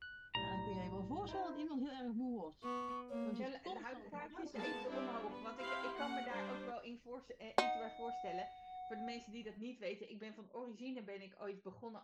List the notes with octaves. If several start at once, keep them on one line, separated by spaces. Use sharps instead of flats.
F#6
B1 A2 G3 A#5
D#4 E4 C5
B3 C#6
A#3 C#5
G#3 A#3 B3 A5
G3 C4 D4 E4
B3 B4
C4 E4 G4 F5 B5 C6
A#3 F#5
G3 D4 C5
D#4 F#5